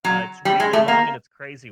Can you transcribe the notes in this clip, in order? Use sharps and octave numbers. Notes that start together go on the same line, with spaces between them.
F#3
G3
G#3
A3
A#3